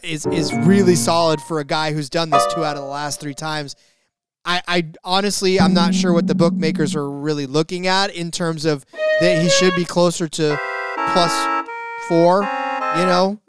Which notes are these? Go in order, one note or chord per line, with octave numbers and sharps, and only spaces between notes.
F#2 D3 F#3 G3
A#2 C#3 F5 C#7
A#5
F#4 B4 D5 F5 D#6
F#3 G#3 A#3
D#5
C#5
G4 B4 C5 E5 F5
C#4 E4 A4 A#4 A5 A#5
A#4
C4 C#4 C5 G#5 A#5
C4 A4 C5 D#5 G#5 A5